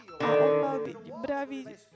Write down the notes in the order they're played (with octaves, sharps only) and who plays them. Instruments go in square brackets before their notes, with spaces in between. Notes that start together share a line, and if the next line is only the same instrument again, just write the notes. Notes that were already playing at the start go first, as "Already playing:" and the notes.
[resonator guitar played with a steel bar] D3 D#3 [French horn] A4